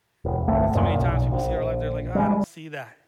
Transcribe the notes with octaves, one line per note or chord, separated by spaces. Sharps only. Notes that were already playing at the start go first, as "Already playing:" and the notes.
E1
G1 C2 A3
D#1 F#2 A#2 C#3
B1
A#1
G3 G#3